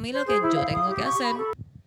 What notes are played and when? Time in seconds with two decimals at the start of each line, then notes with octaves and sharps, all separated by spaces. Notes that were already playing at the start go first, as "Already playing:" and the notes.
0.12 C5
0.27 G#4
0.42 E4
0.55 F5
0.73 D#6
0.89 G4
1.04 C#6
1.24 B5
1.37 A4